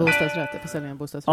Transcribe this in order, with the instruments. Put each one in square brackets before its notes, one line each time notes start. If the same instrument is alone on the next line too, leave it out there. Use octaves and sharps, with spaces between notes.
[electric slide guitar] D5 A5 [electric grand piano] F#6 B6 D#7 [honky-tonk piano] D7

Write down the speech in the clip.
bostadsrätter, försäljningen av bostadsrätter?